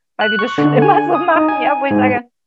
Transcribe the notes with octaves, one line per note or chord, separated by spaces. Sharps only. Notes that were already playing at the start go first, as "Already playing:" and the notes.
F#6
C#6
D3
G#5
D#6
D#4
G#5
G#2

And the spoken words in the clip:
weil wir das schon immer so machen, ja, wo ich sage,